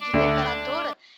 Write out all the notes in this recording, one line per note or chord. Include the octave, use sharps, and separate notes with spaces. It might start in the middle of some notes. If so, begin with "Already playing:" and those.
Already playing: D4
D2 D3